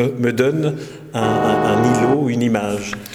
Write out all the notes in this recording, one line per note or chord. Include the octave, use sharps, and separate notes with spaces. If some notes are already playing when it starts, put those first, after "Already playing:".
D#2 G#3 F#4